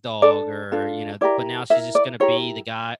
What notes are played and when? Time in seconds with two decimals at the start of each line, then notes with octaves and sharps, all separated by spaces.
0.22 D4 A4 D5
0.72 D4 F4 A4
1.21 E4 G4 A#4 D5
1.70 E4 A#4 E5
1.95 D5
2.20 E4 G4 A#4 C#5